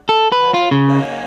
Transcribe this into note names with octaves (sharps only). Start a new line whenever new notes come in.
A4
B4
F4
C#3